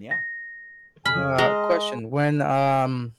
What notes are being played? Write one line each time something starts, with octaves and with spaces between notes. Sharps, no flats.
A#6
F2 G#5 B5 F6
G#3 D#5 A#5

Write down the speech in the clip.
Yeah. Uh, question: When um,